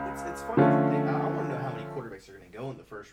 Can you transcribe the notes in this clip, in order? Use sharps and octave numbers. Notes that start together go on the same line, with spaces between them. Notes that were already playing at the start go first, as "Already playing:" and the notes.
Already playing: C#2 C#3
D3 F3 A3 C#4 F4